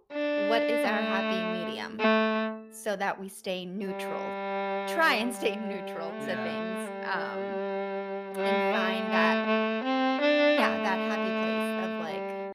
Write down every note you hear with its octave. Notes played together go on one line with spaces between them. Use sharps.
D4
A3
A3
G3
G3
A3
G3
G3
A3
A3
A3
C4
D4
A3
G3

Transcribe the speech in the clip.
what is our happy medium? So that we stay neutral try and stay neutral to yeah. things um and find that yeah, that happy place of like,